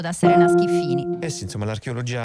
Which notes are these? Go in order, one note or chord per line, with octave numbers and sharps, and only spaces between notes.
F3 F4 F5